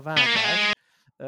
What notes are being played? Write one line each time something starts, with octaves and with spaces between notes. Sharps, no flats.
B3
A#3
A3
G#3